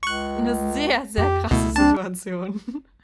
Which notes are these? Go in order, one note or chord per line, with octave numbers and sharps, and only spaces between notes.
C#2 C#6 F#6
F2 G4
C#2 B2 A3 E4
C4 D4 A5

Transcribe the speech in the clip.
eine sehr, sehr krasse Situation.